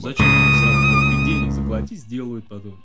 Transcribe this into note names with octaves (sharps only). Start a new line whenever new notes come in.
C#2 A2 C#3 D#6